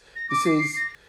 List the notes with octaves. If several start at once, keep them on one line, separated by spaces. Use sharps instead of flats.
A#6
D6
C7
A#6